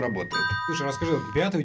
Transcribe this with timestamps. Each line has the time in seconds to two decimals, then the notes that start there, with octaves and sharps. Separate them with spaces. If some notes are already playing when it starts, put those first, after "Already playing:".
Already playing: A#6
0.32 B5 D#6 G6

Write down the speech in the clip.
работают. Слушай, расскажи, пятый,